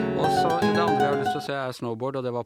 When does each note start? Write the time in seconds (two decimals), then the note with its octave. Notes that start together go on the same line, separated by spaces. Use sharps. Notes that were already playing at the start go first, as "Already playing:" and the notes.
Already playing: D#2 C#3 F#3 A3
0.24 G5
0.37 F#5
0.50 G5
0.62 B2 G#3 G#5
0.75 G#5
0.88 G5
1.00 F#5
1.13 F5
1.26 F#5